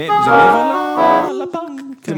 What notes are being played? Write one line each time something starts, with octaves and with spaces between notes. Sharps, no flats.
G#4
G#4
E2 B2 A#3 C#4 A#4
D#4
F#4
E2 C#3 F#3 B3 E4